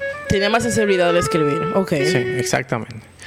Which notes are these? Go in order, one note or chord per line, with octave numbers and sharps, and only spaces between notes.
C#5
D5
C#5
C#5
B4
C#5
C#5
B4
B4
A4
G#4
A4
F#4
F#4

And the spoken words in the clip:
Tenía más sensibilidad al escribir. Ok. Sí, exactamente.